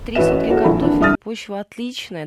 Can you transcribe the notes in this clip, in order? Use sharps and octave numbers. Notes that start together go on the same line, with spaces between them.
A1 C#4 F#4 B4 E5 E7
A#3 C#4 E4 F#4 G#4 A4
A#1 E4 B5
E3 D4
C2 D4 E5 D#6 F6 A6